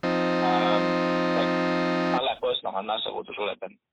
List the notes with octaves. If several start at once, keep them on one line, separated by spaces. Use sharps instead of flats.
F3 C4 D#4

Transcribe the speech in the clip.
Euh, fait que par la poste, normalement, ça vaut toujours la peine.